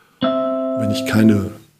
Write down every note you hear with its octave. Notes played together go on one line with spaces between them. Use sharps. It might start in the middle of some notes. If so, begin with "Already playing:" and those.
C4 E5